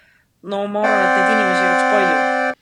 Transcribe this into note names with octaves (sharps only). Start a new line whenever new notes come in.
C4 C5 D5 F#5 G5